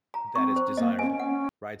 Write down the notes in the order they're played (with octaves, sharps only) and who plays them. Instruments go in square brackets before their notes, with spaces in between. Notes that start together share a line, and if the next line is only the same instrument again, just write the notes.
[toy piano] A#5
[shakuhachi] C4 [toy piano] C#6
[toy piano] C5
[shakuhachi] A#3 [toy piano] D#5
[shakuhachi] C4 [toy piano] G#5
[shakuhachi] C#4
[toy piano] F#5